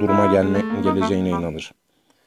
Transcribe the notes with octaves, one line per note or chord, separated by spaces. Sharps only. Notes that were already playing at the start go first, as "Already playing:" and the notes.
Already playing: G#3
E4
G#3
A3
A#3
D#4
A3
G3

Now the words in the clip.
duruma gelme, geleceğine inanır.